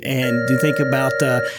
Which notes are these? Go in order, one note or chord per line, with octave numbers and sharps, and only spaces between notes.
A#4 C#5 D5 F6 A#6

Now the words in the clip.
And you think about, uh,